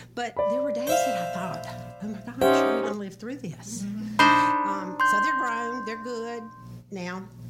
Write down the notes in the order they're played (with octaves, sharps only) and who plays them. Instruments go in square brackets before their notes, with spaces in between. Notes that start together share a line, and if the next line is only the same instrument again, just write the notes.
[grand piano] D5 B5
[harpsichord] C5 E5 F5
[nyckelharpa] C#4 D#4 [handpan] G4 C5 [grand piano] E5 F#5 [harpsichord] G5
[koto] D4 D#4 C5 [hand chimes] B5
[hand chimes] C6 G6